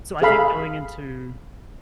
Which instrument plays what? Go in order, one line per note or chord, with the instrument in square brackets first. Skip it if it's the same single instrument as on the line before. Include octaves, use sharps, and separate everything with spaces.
[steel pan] G#4 A4 F5 B5